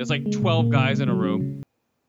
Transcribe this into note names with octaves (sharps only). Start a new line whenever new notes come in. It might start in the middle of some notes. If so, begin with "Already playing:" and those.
Already playing: A#3
C#3
G#3
A#2
A#3
C#3
G#3
F#3
C#4
C#3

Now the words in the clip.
It's like twelve guys in a room,